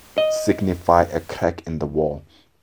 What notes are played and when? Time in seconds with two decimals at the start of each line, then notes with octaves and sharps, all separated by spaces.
0.18 D#5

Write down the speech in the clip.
signify a crack in the wall.